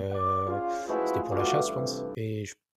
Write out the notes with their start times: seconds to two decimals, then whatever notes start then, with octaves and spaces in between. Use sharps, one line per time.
0.11 D5 F#5
0.47 C#3 F4
0.87 F3 G#3 A3 E4 F#4 B4
1.31 G2 D3 E3 F4 F#4
1.75 C3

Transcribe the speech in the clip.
euh, c'était pour la chasse, je pense. Et je,